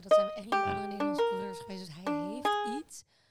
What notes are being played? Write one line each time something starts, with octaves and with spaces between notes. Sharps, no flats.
D#5
G4
D4
A#4
D4
G#4